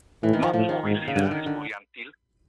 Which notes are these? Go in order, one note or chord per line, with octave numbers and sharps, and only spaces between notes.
A2 E3
D#3
F3
A2 F3
D#3
G#2
C#3
G2 D3
D#3
D3